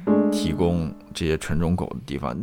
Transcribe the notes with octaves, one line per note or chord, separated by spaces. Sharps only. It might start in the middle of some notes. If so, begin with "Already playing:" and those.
G#3 A3 D4